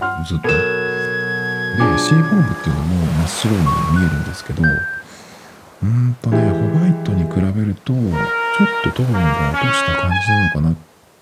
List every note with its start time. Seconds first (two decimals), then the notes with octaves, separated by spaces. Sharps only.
0.01 F#5 C6 F6
0.44 B2 F#3 A4 A#4 G#6 E7
1.80 F3 D4 G#4 D6
3.66 C#6
3.96 F#6
4.64 G6
6.32 E3 G#3 E4 G4
8.14 A#4
9.13 A#3
9.53 C#4
10.10 G#5